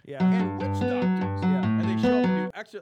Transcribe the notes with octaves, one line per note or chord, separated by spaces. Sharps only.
F#3
G2
G2
B3
F#3
G2
F#3
A2
A2
B3
F#3